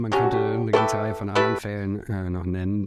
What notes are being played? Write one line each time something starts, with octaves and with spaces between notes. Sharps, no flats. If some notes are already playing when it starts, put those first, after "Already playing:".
D3 F#3 C#4 G4
F#4
G4
A3 E4 G4 A4 B4
A3 E4 G4 B4